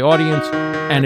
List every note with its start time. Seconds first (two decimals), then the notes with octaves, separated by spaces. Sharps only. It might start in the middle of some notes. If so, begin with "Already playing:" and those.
0.11 F#4
0.32 D#4
0.52 D#3
0.73 D#3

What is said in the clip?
audience, and